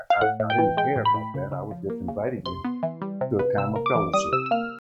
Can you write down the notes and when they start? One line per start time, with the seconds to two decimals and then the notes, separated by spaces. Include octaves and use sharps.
0.10 F5
0.21 A2 F#5
0.40 A2
0.50 G5
0.59 E3
0.77 G#3 G5
0.96 A2
1.05 B5
1.14 A2
1.34 C#3
1.52 C#3
1.71 F3
1.90 A#3
2.08 C#3
2.28 C#3
2.46 C3 C6
2.64 B3
2.83 E3
3.02 G3
3.21 C3
3.39 B3
3.58 C3 E6
3.76 A#3
3.86 D6
3.95 E3
4.13 G3 D#6
4.32 C3 E6
4.46 E6
4.51 A#3 F6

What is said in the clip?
I, I, didn't care about that. I was just inviting you to a time of fellowship.